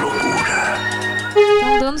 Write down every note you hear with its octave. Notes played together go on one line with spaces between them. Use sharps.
D7
A#6
G#4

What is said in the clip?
loucura. Então, dando